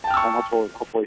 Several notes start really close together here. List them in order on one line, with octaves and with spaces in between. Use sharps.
A5 G5 F6 E6 C#6